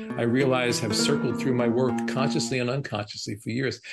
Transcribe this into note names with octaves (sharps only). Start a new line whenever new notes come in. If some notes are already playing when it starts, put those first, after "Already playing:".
Already playing: A3
B2
E3
E3
A3
E3 A#3
C3
A#2
A#2
A#2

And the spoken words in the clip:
I realize, have circled through my work consciously and unconsciously for years.